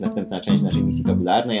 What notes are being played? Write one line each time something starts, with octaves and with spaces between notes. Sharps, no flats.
A3
D3 E3 G3 G#3
E1 D#3 B3
F#2 F#3 A#3